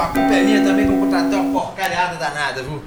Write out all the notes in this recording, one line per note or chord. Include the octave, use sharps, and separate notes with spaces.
C#4 F#4 B4 E5 G5